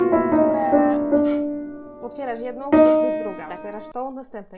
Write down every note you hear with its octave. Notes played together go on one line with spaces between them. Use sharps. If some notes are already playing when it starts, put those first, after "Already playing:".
Already playing: F4 F#4
E4
D#4
D4
D4
D#4